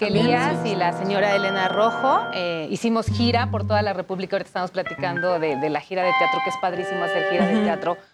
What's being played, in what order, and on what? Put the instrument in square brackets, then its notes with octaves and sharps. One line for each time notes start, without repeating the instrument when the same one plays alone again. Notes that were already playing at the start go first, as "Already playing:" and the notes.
[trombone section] C2 B2 A#3 [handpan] E3 B4
[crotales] F6
[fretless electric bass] G2 G#3
[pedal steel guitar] E5
C#3
G6
A#4
G#5
[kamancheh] G5 C6
G4 D5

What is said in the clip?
Elías y la señora Elena Rojo. Eh, hicimos gira por toda la República. Ahorita estamos platicando de, de la gira de teatro, que es padrísimo hacer gira de Ujú. teatro